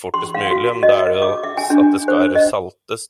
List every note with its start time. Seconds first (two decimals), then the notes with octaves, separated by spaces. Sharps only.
0.14 C6
0.35 F5
0.51 F#4
0.83 D#5
1.22 D6
1.43 E5
1.57 G#5
1.70 D4
2.08 C5
2.35 D#5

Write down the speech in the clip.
fortest mulig, men da er det jo at det skal saltes,